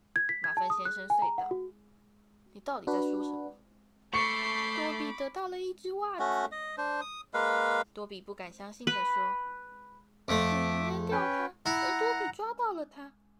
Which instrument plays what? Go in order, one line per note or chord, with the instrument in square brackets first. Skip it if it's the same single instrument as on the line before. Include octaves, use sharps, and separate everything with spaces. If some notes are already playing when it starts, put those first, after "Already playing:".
[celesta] G#6
B6
G#6
A5
D#6
F#6
G#5
A#5
F#5
F#4
[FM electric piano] D4 F#4 B4
[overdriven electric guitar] A3 [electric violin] B5 D6 [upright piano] C#6 C#7 [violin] G6 C7
[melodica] A3 C#4 F#4
D#5
D4 C5
D#6
G#3 A#3 B4 F5
[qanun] B4
[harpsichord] F2 A3 [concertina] E5 D6
[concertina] C#4 B4 G5
[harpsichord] E4 [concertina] F#5 A#5